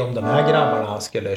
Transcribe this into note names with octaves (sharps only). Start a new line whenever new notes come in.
A3 B3 D4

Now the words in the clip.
om de här grabbarna skulle